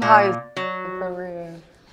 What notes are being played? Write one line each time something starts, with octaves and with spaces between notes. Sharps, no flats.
A#2
F#3